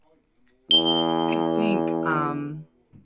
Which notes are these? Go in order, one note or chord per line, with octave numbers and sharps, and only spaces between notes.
E2 G7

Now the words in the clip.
I think um,